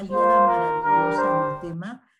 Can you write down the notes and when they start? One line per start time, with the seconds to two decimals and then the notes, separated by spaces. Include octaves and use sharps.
0.11 A#3 F4 C5
0.47 A#4
0.83 G3 D4 G4 A#4
1.18 C5